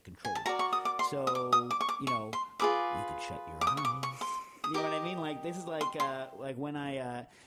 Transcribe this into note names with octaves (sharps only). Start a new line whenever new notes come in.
G#5
A5
F#4 A#4 D5 A#5
C#6
D#6
D6
C6
D#6
D6
D#6
D6
C#6
D6
C#6
C6
F4 G#4 B4 D6
D6
D#6
C#6
D6
C#6
C6
D#6
G4 A#4 D#5 D6
C6
C6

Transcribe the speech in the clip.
control. So, you know, you could shut your eyes. You know what I mean? Like this is like uh, like when I uh,